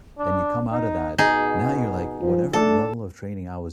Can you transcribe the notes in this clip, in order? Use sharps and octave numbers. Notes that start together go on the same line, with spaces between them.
D4
D#4
B2 D#4 G#4
F3
A3 D4 A4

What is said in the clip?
And you come out of that, now you're like, whatever level of training I was